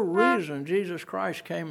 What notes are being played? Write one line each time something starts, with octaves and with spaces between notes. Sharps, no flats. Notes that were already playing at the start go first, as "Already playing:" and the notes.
F4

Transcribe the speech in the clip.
reason Jesus Christ came